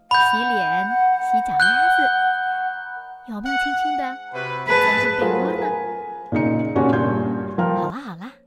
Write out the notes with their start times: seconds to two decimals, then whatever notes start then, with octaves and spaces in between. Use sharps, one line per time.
0.11 F#5 B5 G6
1.60 F#6 G6 G7
3.45 F#5
4.33 C3 F#4 B4
4.68 G#4 B4 E5 A5
5.20 F#3 A3 F4 G#4 A#4 C5
5.58 A#4 G#5
6.32 A#2 C#3 D#4 C#7
6.75 A#2 C#3 C#4 D4 F#4 G4
6.93 G2 A#2 C6 G6 G#6
7.58 F3 A#4 F5 G5 A#5 F6